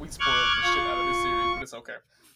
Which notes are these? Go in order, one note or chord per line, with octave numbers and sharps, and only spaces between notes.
C#6 D6 F6 F#6 G#6
F4 C#6